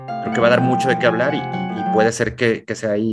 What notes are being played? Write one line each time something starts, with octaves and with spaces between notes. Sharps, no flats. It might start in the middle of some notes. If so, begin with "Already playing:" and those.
Already playing: C3
A2 F5
A2
F#5
F#3
F3 G5
A2
F3
F3 G#5
C3
F#5
C3
F#3 F#5
A2
G5
F#3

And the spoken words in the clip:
creo que va a dar mucho de qué hablar y, puede ser que, sea ahí